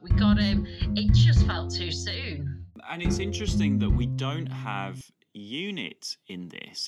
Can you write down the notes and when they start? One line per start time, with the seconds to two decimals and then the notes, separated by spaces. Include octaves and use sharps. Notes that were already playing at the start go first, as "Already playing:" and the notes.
0.10 G#2
0.32 G#2
0.52 F2
0.81 G#2
1.09 A#2
1.36 F2
3.05 F2
3.47 G#2
3.89 C3